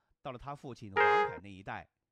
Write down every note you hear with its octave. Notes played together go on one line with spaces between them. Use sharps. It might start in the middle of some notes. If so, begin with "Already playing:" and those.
G#4 A#4 C5